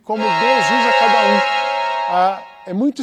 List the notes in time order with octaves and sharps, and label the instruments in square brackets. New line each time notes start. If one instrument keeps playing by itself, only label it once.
[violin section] C5 C#5 E5 G#5 A#5 F6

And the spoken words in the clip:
como Deus usa cada um. Ah, é muito